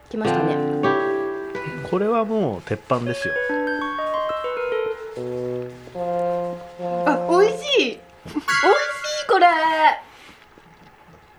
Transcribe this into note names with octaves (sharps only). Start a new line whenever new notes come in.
D3 F3 C4
E4 G4 C#5
B4
C#5
G#6
B4
D4
G6
C#6
D#5
C6
E6
B4
A#4
A4
B2
F3
F3
C#6 F6 F#6 G#6 B6 C7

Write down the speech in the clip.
きましたねこれはもう鉄板ですよ。あ美味しい。美味しいこれ。